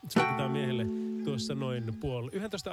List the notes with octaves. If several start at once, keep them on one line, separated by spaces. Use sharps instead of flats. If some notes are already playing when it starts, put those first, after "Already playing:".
A3 F#4 G5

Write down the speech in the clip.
soitetaan miehelle tuossa noin puoli 11